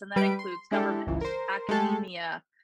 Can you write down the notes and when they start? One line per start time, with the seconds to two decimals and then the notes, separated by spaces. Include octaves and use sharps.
0.16 G3 B4 B5 D7
0.39 C6
0.71 G#3 D4 E4 G4 A4
1.07 G1 C#2 E3
1.21 A#4 C5
1.69 G#3 A3 G4 A4 A5